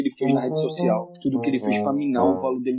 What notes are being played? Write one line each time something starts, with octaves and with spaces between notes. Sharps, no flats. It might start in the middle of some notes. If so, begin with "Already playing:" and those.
C#3
D#3
F3
A#2
G#2
F#2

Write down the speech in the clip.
ele fez na rede social, tudo o que ele fez para minar o valor dele